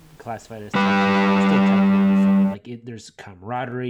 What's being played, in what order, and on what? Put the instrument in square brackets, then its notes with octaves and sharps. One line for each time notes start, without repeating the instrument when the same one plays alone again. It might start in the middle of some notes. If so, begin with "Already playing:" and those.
[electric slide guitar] G3 B4